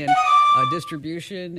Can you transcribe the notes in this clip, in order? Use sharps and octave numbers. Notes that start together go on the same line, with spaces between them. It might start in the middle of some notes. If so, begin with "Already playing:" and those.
F#5
D#6
D6